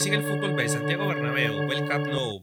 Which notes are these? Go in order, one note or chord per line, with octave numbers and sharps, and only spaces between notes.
D3 C#5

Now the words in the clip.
sigue el fútbol ve Santiago Bernabéu, ve el Camp Nou,